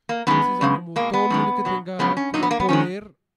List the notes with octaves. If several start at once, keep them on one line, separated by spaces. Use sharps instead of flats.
A#3
F#2 D#3 G#3 B3
F#2 C#3 G#3
B2 G#3 A#3
B3
F#2 D#3 G#3
B2 F#3
F#2 C#3 F3 G#3 B3
C#4
A#2 F#3 D#4
B3
A#3
B3
D#3 G#3 C#4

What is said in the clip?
sí, o sea, como todo el mundo que tenga como poder,